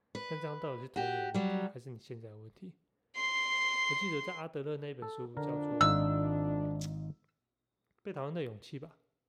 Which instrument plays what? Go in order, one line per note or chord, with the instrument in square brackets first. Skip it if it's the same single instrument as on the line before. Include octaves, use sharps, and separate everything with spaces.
[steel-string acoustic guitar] B4
F#4 G4
F#3 G3
[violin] C6 C7
[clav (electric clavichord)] A4
[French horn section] F2 D4 [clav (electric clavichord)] D3 A#4 A#5
[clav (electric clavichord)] G#1 D#4 F4 [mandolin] E6